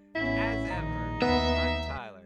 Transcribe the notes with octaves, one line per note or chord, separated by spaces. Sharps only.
A1 B3 C#4 E4
A#1 A#2 D#3 D#4
D#2 B3 E5